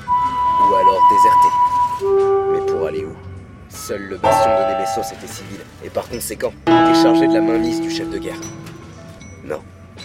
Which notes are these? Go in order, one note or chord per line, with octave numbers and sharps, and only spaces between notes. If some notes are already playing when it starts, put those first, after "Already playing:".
B5
G4
C#5 E5 G5 A5
E3 E4